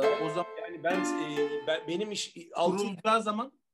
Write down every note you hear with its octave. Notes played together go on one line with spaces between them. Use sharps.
A4 C5 E5
D4 F4
A4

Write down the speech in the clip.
o zaman yani ben, e, ben benim iş altı kurulacağı zaman